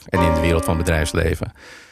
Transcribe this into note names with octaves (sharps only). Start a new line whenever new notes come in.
C#4 G4 D5 A#5 C6